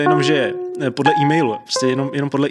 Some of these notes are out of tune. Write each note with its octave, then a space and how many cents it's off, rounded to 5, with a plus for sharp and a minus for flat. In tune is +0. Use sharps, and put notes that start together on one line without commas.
F#4 -40
G#5 +10
C5 -15